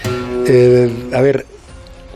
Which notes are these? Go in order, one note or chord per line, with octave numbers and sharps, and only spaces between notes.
B2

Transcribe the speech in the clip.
eh, a ver,